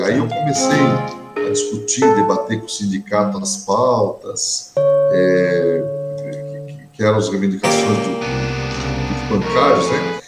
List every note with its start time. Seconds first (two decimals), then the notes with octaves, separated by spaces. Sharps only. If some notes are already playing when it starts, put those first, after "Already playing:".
0.12 A#2 D#3 E5
0.31 F5
0.55 G#3 C4 G#4
0.71 D#2 C3 G#3 F4 D5
1.36 D4 G#4 A#4
2.02 A4
3.14 G3
4.77 D3 C#5
7.64 C#2 A#2 A#3 G4
8.22 C2 C3 B3 D4
8.73 C2 C#3
9.41 F2 A2 A3 A#4 C#6
9.87 G#4 B4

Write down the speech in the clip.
Aí eu comecei a discutir, debater com o sindicato as pautas, é, que, que, eram as reivindicações do, do, dos bancários, né?